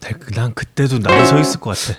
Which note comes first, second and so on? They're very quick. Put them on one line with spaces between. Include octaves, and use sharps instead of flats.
C5 F#4 C#4 E5